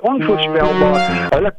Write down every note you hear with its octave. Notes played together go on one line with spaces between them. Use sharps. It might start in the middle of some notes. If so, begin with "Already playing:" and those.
D#3
F#3
F5
F2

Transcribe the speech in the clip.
onvoorspelbaar. Hulle